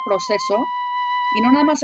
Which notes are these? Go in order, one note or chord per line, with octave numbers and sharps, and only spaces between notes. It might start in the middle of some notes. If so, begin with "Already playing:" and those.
Already playing: C6
B5
C6
B5